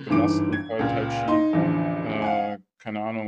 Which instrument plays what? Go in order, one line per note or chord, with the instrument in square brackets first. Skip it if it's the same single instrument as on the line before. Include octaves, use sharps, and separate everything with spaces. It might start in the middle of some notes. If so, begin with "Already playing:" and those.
[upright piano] G1 G#2 E3 D6 D7
G#6
C#2 A#2
D#4 C6
A1 E2 D3 F3
F5 F#5 G#5